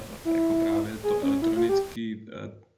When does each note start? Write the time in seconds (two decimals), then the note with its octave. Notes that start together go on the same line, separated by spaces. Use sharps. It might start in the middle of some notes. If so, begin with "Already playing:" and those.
0.25 E4
1.03 G#4
1.23 C#4
1.42 E4
1.56 F4
1.69 G4